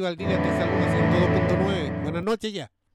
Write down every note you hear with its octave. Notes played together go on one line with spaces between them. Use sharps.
F2 A2 D3 E3 F#3 B3